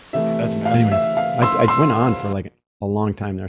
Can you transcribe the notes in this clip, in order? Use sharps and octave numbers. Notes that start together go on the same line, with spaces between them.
C3 E3 A3 E5
F5
E5
F5
C6 E6
C6 E6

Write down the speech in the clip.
That's massive. Anyways, I I went on for like a long time there.